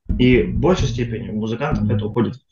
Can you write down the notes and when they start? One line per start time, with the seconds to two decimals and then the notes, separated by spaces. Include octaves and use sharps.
0.09 G#3
0.32 F#3
0.56 D#3
0.79 A#2
1.72 G#2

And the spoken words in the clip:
и в большей степени у музыкантов это уходит